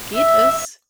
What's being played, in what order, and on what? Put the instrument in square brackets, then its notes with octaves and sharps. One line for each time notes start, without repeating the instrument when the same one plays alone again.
[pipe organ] E5